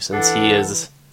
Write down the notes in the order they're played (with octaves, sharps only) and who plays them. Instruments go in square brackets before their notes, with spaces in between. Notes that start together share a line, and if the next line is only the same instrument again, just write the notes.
[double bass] E3 [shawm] D4 [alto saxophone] A4 [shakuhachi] F#5